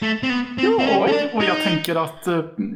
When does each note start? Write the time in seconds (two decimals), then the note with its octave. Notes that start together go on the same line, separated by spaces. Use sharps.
0.02 A3
0.23 C4
0.30 B3
0.58 C4
0.79 C4
0.85 C#4
1.08 C#4
1.12 D4
1.40 D#4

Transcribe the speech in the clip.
Ja, Och, och jag tänker att eh,